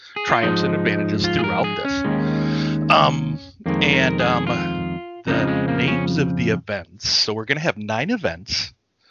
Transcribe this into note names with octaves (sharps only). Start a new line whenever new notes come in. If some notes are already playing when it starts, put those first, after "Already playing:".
G#4
F4
G#2 F3 G#3 D#4
F4
G#4
A#4
G#4
C#4
D#2 D#3 G#3
F2 D#3 G#3 A#3
A#4
G#4
F4
F2 C#3 F3 G#3 D#4
G#3
A#3
C#4